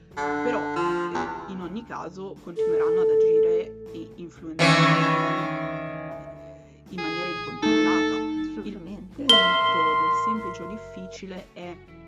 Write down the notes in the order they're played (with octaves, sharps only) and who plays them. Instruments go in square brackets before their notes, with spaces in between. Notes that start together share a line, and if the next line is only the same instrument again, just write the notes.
[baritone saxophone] D3
F3
E2
[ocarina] A4
[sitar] D#3 E3 C#4
[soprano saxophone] G#4
[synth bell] A3 D#4 [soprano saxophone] A4
[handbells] A#4 E5 [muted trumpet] C6 [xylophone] G7